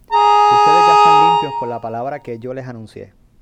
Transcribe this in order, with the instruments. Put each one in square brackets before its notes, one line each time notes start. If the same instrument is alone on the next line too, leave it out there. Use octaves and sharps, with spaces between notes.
[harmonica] G#4 A#5